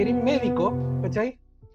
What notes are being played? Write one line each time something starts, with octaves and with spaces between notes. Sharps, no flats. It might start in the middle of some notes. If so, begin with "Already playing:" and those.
Already playing: F2 C3 B3
F2 C3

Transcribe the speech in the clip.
eres médico, ¿cachai?